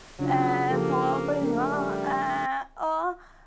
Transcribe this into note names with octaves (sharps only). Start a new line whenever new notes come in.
C#3 F#3 D4 F4
F3 A#3 G4 A4
A3 D4 A#4
G3